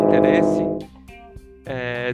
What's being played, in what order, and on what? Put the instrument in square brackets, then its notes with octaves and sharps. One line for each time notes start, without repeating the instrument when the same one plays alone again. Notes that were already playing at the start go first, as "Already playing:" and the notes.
Already playing: [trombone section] G#1 G#2 E3